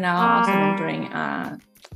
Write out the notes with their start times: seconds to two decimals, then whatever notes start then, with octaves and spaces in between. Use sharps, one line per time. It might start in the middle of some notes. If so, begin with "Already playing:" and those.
0.19 A#3
0.47 G3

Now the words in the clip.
now I'm also mentoring a